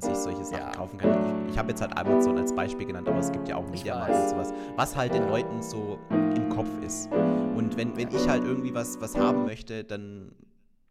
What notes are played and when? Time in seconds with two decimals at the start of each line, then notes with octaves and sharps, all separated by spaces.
0.02 G3 A#3 D4
1.03 A2 F#3 A3 D4
2.04 G3 B3 E4 G4
3.06 C#3 F3 A3 C#4
4.07 G3 A#3 D4 F4 G#4
5.09 E3 G3 A#3
6.10 A2 F3 A#3 D#4
7.11 A2 F3 G#3 B3 D4
8.13 F#3 B3 D4 F#4
9.15 A#2 G3 B3 D4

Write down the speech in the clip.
sich solche Sachen ja. kaufen kann. Ich, ich habe jetzt halt Amazon als Beispiel genannt, aber es gibt ja auch Mediamarkt und sowas, was halt den Leuten so im Kopf ist. Und wenn, wenn ja, ich halt irgendwie was, was haben möchte, dann